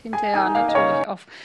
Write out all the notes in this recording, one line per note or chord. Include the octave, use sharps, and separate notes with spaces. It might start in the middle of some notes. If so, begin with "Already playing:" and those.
G#4 G#5
D#4 G#5
A#3 F5
D#5
C#3 C#5